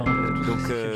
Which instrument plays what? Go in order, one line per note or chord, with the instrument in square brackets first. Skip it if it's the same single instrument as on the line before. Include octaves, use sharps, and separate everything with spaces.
[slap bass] F1 C4 [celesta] D6 E6 C7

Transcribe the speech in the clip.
Hein, donc,